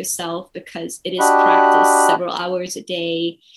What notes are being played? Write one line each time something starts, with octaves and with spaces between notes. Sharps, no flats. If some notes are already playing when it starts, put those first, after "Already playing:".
D4 F#4 G4 D#5 B5 F#6